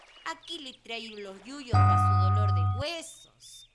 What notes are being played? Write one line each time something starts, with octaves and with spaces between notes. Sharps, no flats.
G2 F#5 D#6